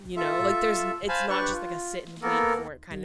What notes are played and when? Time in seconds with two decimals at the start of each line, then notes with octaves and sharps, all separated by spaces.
0.17 F4 A4 E5
1.08 C5 F5 G#5 A5 B5
1.29 D4 G4 B4 D5 C#6
1.52 F4
2.22 A#3 B3 A4 A#4